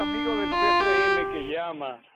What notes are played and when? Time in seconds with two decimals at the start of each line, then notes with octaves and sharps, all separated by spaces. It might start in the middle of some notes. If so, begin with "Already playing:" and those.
Already playing: D4
0.52 F4
0.80 G4